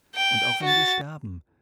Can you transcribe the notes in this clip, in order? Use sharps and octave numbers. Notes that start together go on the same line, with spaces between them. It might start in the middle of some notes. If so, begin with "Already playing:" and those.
G5
F#4 A6